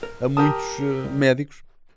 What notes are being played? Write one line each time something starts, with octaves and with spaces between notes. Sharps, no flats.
A#4
G4 A#4 A5 D#6
C2